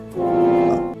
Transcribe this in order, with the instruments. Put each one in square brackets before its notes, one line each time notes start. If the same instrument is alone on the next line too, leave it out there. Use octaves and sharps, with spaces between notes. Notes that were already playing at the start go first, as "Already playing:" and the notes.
[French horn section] E2 B2 G3 C4 F4